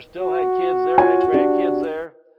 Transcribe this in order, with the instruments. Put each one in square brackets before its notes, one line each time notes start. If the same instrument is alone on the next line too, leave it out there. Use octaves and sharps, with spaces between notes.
[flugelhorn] F#4
[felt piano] F4 C#5 G#5
D4 G4